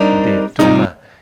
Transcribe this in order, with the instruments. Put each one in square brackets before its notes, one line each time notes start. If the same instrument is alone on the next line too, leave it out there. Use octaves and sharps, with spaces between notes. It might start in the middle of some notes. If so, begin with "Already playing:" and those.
Already playing: [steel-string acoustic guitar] G3 C4 D#4 A#4 [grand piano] D4
[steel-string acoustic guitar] C3 D#3 G3 D4 F4 [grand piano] D#4